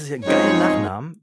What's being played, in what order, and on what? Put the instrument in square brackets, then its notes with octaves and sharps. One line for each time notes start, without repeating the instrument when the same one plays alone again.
[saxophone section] F#2 F3 G#3 C4 D#4 [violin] C#5